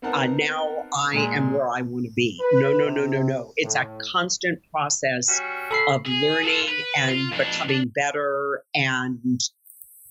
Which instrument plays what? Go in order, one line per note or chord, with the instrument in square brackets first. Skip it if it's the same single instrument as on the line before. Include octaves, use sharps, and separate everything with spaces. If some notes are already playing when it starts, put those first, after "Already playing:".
[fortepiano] B3 C4 D#4 A#4 F#5 A5
A#2 G#3 G#5 C6
[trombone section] B4
C3
A2
[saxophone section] G3 C#4 F#4
[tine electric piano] A4 B5 C7
[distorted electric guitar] G#4
F4 A4
B4
F4
F2 D4
D4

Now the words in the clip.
Uh, now I am where I want to be. No, no, no, no, no. It's a constant process of learning and becoming better and